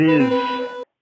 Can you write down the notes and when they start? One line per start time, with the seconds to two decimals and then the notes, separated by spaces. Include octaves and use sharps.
0.08 B4
0.19 C4
0.30 B4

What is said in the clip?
is